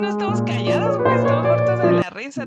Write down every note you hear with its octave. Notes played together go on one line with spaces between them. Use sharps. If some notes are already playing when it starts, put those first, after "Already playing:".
Already playing: G#3
A#2
F3 D5
C#5
B4
A#2 C5
C#5
A#2 D5
F3